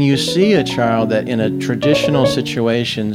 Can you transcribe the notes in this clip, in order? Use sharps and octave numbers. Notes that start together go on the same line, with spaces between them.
E3 B3 D4 A#4
B4
D5
B2 F#3 C#4 F#5
A#5
E5
B2 F#3 B3 D4
C#3 F#3 C#4
A#2 A#3 D4 D5
C#5
C#5
B4
D3 A#3 D4 C#5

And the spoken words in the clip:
you see a child that in a traditional situation